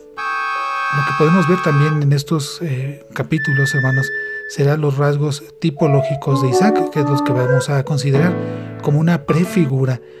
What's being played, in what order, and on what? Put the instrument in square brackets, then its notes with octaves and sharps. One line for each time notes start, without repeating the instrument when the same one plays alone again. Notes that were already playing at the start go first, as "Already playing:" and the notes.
[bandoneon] G5 G#5 C#6 D#6 E6 G6
[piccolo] A6
[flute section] E5 F5
C#4 C6
D4 F#4
D4 A5 D#6
B4 C5 F6 G6
[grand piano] A2 D3 E3 A3 B3
D6
A3